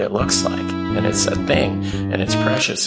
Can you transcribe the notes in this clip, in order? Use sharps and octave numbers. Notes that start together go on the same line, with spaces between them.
F#2 E4
A2
G2
F#2
F#2
G2
G2
A2 D#4